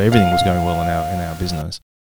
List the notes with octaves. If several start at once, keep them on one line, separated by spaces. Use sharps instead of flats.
F5
F5